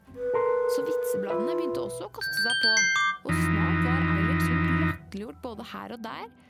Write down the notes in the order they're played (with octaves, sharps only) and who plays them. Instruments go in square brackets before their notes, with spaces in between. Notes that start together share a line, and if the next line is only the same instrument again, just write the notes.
[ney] B4
[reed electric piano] A4 A#4 C6
[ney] F4 [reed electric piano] B4 E5
[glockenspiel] G6
G6
G7
G6
C7
D6
[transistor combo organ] F2 E3 D#4